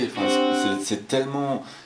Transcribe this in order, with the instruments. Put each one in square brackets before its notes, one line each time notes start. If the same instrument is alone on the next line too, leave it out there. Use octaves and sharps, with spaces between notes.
[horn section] C4 [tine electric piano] D4 G4 [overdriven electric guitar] F#4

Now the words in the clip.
Enfin, c'est tellement